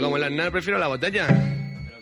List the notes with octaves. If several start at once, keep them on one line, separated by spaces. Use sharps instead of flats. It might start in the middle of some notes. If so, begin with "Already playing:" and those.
Already playing: C4 F4 A#4
C#3 E3 G3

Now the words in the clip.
como el Aznar prefiero la botella. ¿Pero